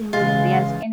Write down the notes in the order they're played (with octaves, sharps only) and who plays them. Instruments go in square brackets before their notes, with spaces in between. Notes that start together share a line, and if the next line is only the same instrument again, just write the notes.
[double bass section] C#3 E3 [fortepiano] G#3 [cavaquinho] F4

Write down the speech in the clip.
industrias, en